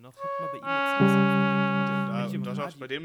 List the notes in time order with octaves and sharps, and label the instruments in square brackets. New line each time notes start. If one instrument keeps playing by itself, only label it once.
[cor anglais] C#5
C#4
[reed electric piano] C#3 G3